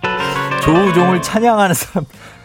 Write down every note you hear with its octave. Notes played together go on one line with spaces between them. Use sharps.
F#3 A4 B4
C#3 A#4 C5
C#3 B4 C#5
F#3 C5 D5
A3 C#5 D#5
C5 D5
A3 B4 C#5
C#3 C5 D5